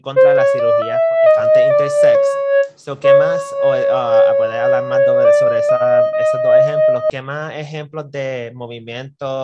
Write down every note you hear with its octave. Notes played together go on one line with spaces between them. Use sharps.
C5
C#5
D5
E5
D#5
D5
C#5
C#5
D5
D#5
D#5